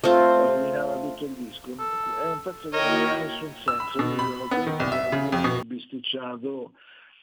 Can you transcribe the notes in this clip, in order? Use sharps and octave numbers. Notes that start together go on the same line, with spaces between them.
A3 C4 F4
A4
A#3 E4 F#4 A#4 C#5 D#5 G5
E6
B5
B2
B5
B3
D#3
C2
E5
C#3
F2
B2